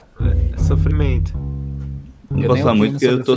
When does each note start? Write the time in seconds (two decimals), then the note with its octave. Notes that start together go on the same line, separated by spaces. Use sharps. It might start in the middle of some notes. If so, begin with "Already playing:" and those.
0.20 A#1 E2 A#2
0.57 D1 G#1 F2 D#3
1.34 C#2
2.31 G2 C#3